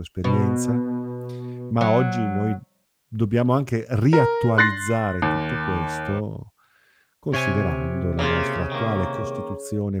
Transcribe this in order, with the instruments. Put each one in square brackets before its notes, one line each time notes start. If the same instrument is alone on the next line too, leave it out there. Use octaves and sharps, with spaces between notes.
[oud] B2
F#3
[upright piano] A#4
C6 F#6 A6 A#6 C7
D#2
[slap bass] C3 [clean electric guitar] C#5 G#5
[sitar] C#3 [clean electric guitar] A#3 F4
[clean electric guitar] D#3 A#3